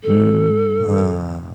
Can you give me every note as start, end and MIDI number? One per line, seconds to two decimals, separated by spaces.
0.03 1.13 69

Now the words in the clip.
うん。うん。